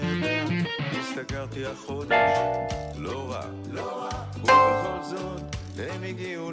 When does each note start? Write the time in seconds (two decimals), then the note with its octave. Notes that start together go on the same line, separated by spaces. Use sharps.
0.03 F3
0.22 D#4
0.50 F3
0.65 A#4
0.80 D3 C#4
0.94 C4
2.11 A#4 D5 E5 F5 G#5 A5
4.48 D3 C4 C5